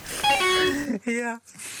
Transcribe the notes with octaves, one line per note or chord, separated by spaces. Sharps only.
G#5
C#5
G5
F#4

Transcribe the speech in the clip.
Ja,